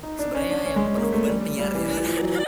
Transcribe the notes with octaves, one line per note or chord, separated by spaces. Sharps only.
D#4
D4
C#4
D4
C#4
G#3
G#3
A#3
A3
G3
G3
E3
E3
F3
F#3